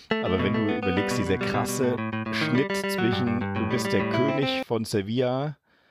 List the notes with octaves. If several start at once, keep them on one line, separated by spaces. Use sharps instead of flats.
A3
A3
B2
A3
B3
B3
G3
B2
B2
G3
B2
B2
A2
A2
A2
A2
D#3
G3
G3
G3
F#3
G2
G2
G2
A2
G3
G3
A2
E4
C4
C4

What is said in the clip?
Aber ja. wenn du überlegst, dieser krasse Schnitt zwischen, du bist der König von Sevilla,